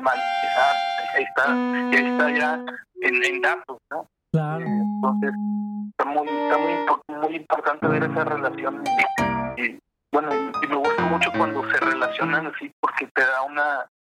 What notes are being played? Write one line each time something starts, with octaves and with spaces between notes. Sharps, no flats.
F5 G5
B3
F#4
G#3
D4 A#4
A2 C#3 E3
G5
C2 A#3 D7
A4
D#6
A#4
F2
F5
A2
E4
D#5
E3